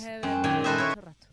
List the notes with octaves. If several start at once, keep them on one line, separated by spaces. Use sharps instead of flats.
F#2 C4
A#2 D#3 G5 G#5
A4 B4 C5 D#5 E5
E4 C#5